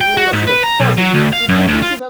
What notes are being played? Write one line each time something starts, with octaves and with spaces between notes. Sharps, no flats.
G5
F#4
G#2
B4
A#5
B1
F#3
D2
F5
F#2
D2
F4